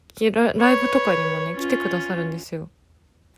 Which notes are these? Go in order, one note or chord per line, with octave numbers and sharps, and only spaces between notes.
B4 C#5
C#4 F4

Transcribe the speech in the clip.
ライブとかにもね、来てくださるんですよ。